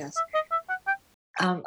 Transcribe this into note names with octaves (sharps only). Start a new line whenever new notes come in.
E5
D#5
E5
F#5
G5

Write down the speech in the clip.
us. Um,